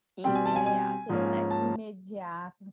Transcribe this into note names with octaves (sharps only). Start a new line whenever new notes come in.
B2 G3 C4 G5
G#5
A5
G#5
G#5
G#2 F3 A#3 C#4
A5